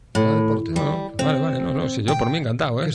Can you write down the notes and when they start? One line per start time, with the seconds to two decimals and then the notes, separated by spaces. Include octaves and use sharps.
0.15 A2
0.76 G3
1.19 C4
2.08 G5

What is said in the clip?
Haga deporte. No, vale, vale, no, no, si yo por mí encantado, ¿eh?